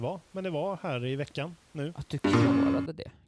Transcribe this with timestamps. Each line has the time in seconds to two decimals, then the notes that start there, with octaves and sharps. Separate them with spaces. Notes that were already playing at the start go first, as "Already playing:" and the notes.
2.24 G2
2.33 A#2
2.42 F#2